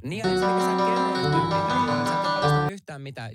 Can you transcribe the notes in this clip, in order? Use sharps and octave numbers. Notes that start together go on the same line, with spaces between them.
F#3 F#4
G3
C4
G3
C4
F#4
D3
E3 E4
G3
B3
D3
G3
D4
D3 G4